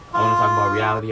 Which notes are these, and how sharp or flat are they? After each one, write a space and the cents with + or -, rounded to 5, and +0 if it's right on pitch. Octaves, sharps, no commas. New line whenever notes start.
F4 +0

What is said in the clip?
I want to talk about reality.